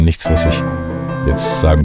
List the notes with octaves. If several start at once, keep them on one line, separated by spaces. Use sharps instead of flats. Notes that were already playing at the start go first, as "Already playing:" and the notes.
E2 E5
D5
C3 E3 C5
E2
C3 E3
C3 C5
E3 A3 E4
A4
C3 C5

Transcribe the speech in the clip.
nichts, was ich jetzt sagen